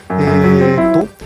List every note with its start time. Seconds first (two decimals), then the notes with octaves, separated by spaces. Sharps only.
0.10 F#2
0.27 F#2
0.44 F#3
0.61 C4
0.78 E4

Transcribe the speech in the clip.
えーと